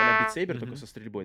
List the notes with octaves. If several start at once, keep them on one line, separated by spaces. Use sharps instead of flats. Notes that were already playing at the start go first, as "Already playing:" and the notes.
Already playing: A3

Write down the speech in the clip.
а-ля Beat Saber, mm-hmm. только со стрельбой,